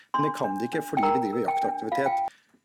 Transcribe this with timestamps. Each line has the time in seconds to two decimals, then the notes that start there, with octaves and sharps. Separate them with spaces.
0.14 D4 C6
0.44 D4
0.73 D4
0.97 G5
1.03 A#4 A#5
1.33 A#4
1.48 G5
1.63 D4
1.92 F4 F5
2.06 G5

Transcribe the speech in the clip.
Men det kan de ikke fordi vi driver jaktaktivitet,